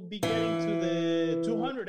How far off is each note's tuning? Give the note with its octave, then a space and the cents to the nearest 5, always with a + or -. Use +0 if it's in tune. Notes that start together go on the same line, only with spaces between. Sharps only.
E3 +15